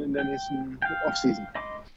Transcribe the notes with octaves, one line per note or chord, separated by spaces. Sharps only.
G5
F5 G5
D#5 B5 C6 D6